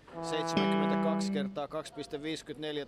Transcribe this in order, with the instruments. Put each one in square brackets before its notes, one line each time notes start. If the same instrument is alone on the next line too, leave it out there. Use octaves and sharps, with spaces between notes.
[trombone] E3
[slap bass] G3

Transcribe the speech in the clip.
72 kertaa 2,54